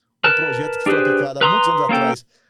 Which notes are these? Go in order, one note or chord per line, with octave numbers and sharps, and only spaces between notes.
A#4 B4 A5
D4 G4 G#4 B4 C5
B4 A#5 C6 D#6
A#3 C#4 A4 G5